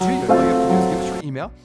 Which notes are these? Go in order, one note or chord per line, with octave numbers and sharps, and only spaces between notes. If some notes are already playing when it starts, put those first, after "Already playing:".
Already playing: F#3
A3 C4 F4 A4
F#3